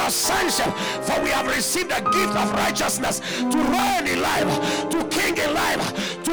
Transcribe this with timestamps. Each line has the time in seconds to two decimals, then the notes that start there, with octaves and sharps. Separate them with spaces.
0.23 G#3 A3 B3 G4 A4 B5 D6
0.94 C#4 D#5
2.06 G#3 D#6
3.36 B3
4.36 G#2 G#3 D4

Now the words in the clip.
of sonship. For we have received the gift of righteousness to reign in life, to king in life, to